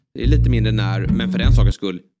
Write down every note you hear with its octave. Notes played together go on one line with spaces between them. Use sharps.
A#1
D3 F#3
F#1 A#2